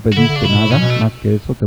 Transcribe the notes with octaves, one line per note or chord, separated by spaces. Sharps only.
F#4
D3 E4
D3
C#3 D4
B2 E4
A2
C#4
B2
A3